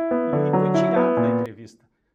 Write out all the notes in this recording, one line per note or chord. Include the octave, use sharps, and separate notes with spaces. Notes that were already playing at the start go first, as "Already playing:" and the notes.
Already playing: E4
B3
D3
F#3
E4
B3
A#2